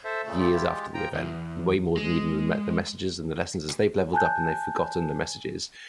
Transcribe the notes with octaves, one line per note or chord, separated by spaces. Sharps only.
A4 C5 E5
A#2 C#3 A3
F4 G4
F3 E4
G#3
F3 G5 A#5
E2
G#3
G#5 A5 F#6 G6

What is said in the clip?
years after the event, way more than even the, the messages and the lessons. As they've leveled up and they've forgotten the messages,